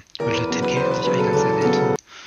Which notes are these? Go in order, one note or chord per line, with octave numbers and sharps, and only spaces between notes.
E2 A#4
B4
C#3 F#3 B3
B4
E2 C5
B4
C#3 F#3 B3 B4
A4
E2 A4
C#3 F#3 B3 A4